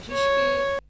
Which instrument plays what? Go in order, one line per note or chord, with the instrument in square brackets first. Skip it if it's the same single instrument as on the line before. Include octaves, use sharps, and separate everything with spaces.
[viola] C#5